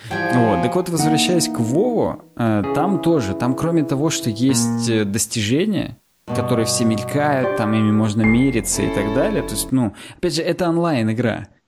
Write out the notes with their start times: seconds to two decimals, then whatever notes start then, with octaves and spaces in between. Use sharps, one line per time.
0.11 G#2 E3 F3 G3 G5 G#5
0.97 E3 A#3 D#4 F#5
2.64 C#3 E3 G#4
4.49 A#2
6.28 G2 B2 G3
7.43 G4 C5 D5
8.24 F1 C7
8.70 C#4 E4 A4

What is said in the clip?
Вот. Так вот, возвращаясь к Вову, э, там тоже тоже. Там кроме того, что есть э, достижения, которые все мелькают, там ими можно мериться и так далее. То есть, ну, опять же, это онлайн-игра.